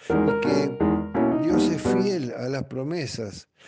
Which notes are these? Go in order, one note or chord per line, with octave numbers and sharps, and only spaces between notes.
E2 D#3 G#3 A#4
A#4
B2 G3 C#4
E2 D#3 G#3
B2 A#3 C#4 E4
D#4
D#2 D#3 G3 B3
B2 G3 B3